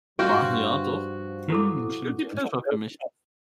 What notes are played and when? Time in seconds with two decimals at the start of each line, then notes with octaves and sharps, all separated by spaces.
0.19 G2 F3 F4 F#4 G5
1.50 E4 A4 D6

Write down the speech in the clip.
Aber ja, doch. Hm, Guilty. Pleasure für mich.